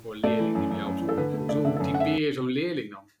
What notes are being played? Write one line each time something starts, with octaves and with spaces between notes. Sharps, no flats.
A3 D5
E3
F#2
F#2
F#2
E3
A4
D3 B4
A3
A3 D5
D3 E5
A4
F#2
F#5
E5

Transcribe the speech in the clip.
voor leerling die bij jou op school komt? Hoe, hoe typeer je zo'n leerling dan?